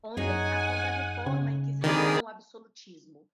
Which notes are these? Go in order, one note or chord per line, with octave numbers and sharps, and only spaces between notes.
F#2 D#4 G#4 C#5 F#5 G#5
C#3 G#5
D#3 G#3 C4 D4 G#4 D5 B5